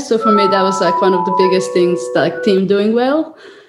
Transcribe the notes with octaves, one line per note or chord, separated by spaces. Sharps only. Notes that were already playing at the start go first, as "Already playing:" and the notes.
C#5 E6
F#4 A5
C#5 B5
F#4
A4 B5
F#4
F#4 A5
C#5 B5
B4 A6
F#4 C#6
B4
F#4
B4
E4
B4 F#6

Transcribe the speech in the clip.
So for me, that was like one of the biggest things, like team doing well.